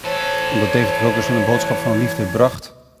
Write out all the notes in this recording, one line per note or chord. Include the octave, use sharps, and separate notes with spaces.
E3 A4 C5 C#5